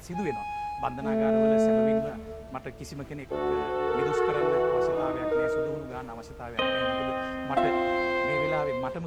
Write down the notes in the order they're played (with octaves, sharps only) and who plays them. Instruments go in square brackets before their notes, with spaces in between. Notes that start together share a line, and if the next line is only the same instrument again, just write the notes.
[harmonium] G#5
A3
[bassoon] D2 [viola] F#4 A4
[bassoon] A#4
E3
[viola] D#4
[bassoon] A#4
[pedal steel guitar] C4 D#5 [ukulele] C5
[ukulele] F4 E5 F5 [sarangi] C5